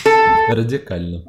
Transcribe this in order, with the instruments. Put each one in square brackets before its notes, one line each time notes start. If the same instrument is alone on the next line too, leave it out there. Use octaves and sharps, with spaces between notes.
[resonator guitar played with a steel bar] A4